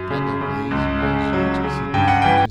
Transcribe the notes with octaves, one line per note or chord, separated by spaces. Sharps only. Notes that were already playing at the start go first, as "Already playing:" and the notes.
Already playing: F#2
C#3
C#3
C#2
C#3
F#3
C#3
G2 G5
F#5
E3 G5